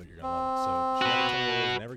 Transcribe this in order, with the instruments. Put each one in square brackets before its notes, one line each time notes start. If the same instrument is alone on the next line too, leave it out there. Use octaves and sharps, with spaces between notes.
[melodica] C4
[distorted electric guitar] F#4 B4